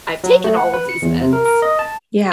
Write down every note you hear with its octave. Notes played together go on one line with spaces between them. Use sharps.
F#3
A3
F#5
B4
C#7
E2
C3
A#4
A#4
D#5
A5